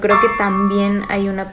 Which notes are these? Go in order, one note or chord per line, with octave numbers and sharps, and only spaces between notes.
C#6 D6 E6 A6 C7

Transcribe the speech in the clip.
creo que también hay una